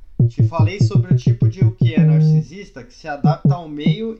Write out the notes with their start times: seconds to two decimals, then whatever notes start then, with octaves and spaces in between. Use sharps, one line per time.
0.20 A#2
0.39 A2
0.59 G#2
0.81 A2
0.95 A#2
1.11 B2
1.27 A#2
1.42 A2
1.62 A2
1.81 A#2
1.97 E3
2.02 D#3
3.24 D3
3.45 C#3
3.86 D#3